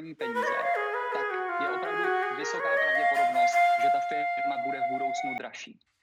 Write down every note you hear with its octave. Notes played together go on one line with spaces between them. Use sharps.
A#4
B4
D#5
C#5
F5
G#4
B4
G#4
F#4
F4
F#4
G#4
F#4
G#4
A#4
C#5
D#5
F5
F5
F5
F5
F5
F#5